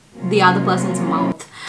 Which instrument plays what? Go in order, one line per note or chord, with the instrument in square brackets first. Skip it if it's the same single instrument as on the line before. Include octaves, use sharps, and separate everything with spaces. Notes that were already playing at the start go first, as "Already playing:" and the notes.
[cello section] C3 F#3 A#3 C#4 F4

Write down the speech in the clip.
the other person's mouth.